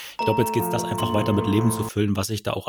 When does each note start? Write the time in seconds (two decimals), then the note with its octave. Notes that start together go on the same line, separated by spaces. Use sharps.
0.19 A3 A#5
0.39 A3
0.59 F3
0.78 A3
0.98 A#1 C6
1.18 A#1
1.38 A3
1.58 A2